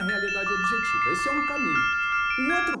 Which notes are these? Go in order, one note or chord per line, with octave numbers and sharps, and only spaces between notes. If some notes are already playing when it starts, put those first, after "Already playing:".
Already playing: F6
A6
E7
D6
D6
C7
C7
D6
D6
E7
F6
F6
F6
D7
G#6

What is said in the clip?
realidade objetiva. Esse é um caminho. O outro